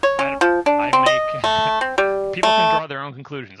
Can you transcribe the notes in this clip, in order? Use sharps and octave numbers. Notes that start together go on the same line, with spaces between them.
C#5
C#4
F3
D4
C4
D#5
A3
C4
G3
A3